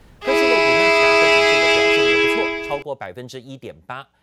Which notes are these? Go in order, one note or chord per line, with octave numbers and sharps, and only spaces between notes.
E4 G#4